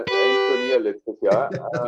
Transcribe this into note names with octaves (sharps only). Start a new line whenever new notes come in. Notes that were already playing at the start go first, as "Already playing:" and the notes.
G4 B4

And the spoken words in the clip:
ein Turnier letztes Jahr.